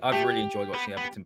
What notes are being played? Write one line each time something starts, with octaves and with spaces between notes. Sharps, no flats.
A3 G4
B3
B3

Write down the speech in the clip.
I've really enjoyed watching Everton